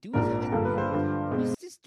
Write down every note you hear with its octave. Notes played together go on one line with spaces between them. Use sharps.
A#1 G#2 F3 A#3 D4 A#4
G2 D3 F3 A#3 A4
B4
C5
G2 D3 F3
B2 G#3 C4